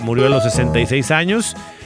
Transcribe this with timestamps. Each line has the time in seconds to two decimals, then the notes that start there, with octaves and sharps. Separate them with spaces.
0.18 G#4
0.32 E5
0.54 D#2